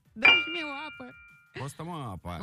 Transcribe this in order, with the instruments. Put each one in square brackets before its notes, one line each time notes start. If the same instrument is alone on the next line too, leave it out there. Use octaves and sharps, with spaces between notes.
[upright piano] D7 F7